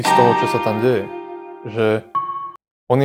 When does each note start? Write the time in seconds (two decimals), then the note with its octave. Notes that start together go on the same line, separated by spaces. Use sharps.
0.05 C#2 F#3 D#4 G4 A5 A#5
0.41 F4
2.15 C#6